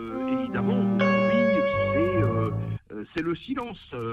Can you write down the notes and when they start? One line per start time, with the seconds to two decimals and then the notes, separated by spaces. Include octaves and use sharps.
0.11 C4
0.50 A#2 G3
1.01 C#5
1.71 G1
2.12 A1 G#2